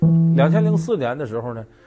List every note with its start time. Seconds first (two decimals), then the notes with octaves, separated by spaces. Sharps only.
0.02 E3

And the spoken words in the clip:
两千零四年的时候呢，